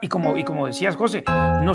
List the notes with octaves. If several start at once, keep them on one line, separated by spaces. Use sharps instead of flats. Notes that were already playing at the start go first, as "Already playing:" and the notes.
C#4
E2 C5 G#5 E6